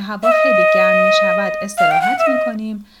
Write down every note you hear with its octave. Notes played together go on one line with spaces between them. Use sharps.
E5
D#5
F5
G5
F#5
E5
D#5